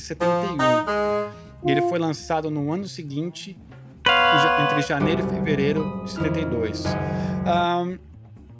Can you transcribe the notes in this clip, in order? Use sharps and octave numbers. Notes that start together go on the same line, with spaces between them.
F3
D#4
G#3
F4
B3 B4 C#5 F5 C6
F#1 C2 G3 F#4 G4
B5 D#6
F2 D#3 E4 F6
F#1 C#2 F#2 D#5 G#6 D#7